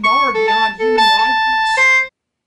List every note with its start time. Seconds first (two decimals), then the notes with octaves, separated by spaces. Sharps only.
0.04 C#6
0.35 A4
0.48 A5
0.80 A4
0.98 A5
1.19 A5
1.77 C5